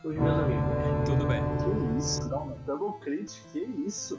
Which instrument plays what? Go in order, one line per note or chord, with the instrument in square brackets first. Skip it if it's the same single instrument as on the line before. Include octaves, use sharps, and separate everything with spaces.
[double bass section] F1 D2 B2 D3